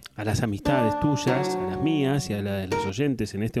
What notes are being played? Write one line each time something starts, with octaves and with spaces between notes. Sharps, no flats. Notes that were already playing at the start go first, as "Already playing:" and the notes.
D4
F#3
A#4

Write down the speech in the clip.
a las amistades tuyas, a las mías y a las de los oyentes en este